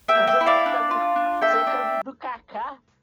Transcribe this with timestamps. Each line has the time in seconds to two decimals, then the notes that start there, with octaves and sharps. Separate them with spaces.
0.08 E5 G5
0.15 A#3
0.27 E5 G5
0.41 E4
0.46 D5 F5
0.66 D4
0.91 F4
1.16 D4
1.41 A4 E5 G5
1.67 D4